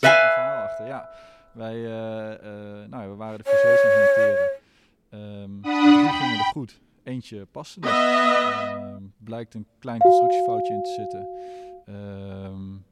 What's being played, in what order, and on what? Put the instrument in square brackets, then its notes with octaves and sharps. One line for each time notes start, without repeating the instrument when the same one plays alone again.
[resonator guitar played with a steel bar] A4 B4 E5 F5 G#5
[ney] C#5
[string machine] D4 F#5 B5 D#6
G5 B5
[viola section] B3 D#5 E5
[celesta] F#4 F5